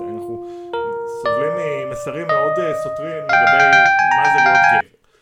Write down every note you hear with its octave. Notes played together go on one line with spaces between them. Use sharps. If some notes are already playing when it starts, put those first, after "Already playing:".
Already playing: F4
A#4
D5
D#5
F5
G5
F5
G5
G5
G5
G#5
A#5
G5
G5
F5
G5
G#5